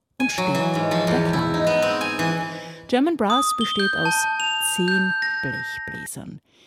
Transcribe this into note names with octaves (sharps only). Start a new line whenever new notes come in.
G#5
F#3
E3
G#2
F3
E2
E4
D#4
B3
C4
G#5
E3
D#6
G7
G6
A5
F7
G6
A#6